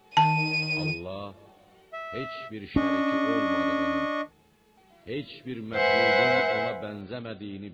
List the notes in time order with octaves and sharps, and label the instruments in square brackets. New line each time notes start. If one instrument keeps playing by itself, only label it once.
[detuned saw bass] D#3 [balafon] A5 [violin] D#7
[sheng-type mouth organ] E5
[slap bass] C#4 [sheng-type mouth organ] D4 D#5 C#6
[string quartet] B4 C5 E5 F#5 G#5